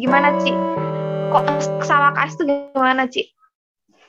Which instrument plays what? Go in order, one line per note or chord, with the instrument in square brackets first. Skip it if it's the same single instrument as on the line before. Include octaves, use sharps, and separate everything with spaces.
[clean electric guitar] F#3 D5 C6 [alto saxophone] E4 [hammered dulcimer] C#5 B5
[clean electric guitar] D#3 A4 [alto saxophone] G3